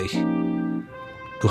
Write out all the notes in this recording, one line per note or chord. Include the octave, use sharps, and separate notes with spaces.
F3 A#3 C#4 D#4